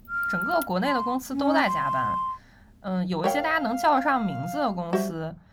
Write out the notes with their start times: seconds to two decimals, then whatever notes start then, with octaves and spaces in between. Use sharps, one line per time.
0.09 F6
0.86 C6
1.31 C#4
1.66 C6
3.24 A#4 C#5 F5 G5
4.93 G3 F#4 C5 E5